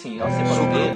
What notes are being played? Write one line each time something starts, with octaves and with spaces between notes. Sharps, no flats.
E2 B2 G3 C#5
C5
B4
C5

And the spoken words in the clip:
assim, ela se separou Super dele.